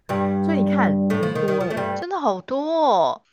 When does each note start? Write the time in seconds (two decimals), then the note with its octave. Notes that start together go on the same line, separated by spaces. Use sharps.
0.09 G2 G3
1.10 A2 A3
1.23 F3
1.35 D#3
1.48 D#3
1.61 F3
1.71 A3
1.77 G2 G3